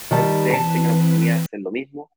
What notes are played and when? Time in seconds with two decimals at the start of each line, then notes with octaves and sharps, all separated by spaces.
0.11 D#3 G3 A5
0.53 E3 C4 B4 A5